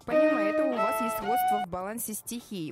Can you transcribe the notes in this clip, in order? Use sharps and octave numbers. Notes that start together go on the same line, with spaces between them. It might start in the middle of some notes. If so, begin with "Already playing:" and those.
D#4 D#5
A4 E5
F#5